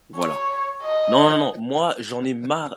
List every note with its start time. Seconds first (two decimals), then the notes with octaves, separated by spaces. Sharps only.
0.16 C#5
0.82 D#5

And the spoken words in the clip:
Voilà. Non, non, non. Moi, j'en ai marre.